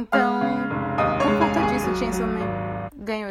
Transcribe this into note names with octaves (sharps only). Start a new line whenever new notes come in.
G#3 F5 F6
C#3
F1
D#2 D#5 D#6
C#5 C#6
G#3
G#4 G#5
D#2
G#4 G#5
F#3
F#3
G#1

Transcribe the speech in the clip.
Então, por conta disso, Chainsaw Man ganhou